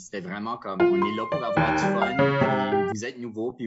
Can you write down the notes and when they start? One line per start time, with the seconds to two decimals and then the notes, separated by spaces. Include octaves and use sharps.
0.80 F4
1.02 C6
1.32 D5
1.57 D#2
1.82 G3
2.02 F5
2.19 C#3
2.41 C3
2.72 G4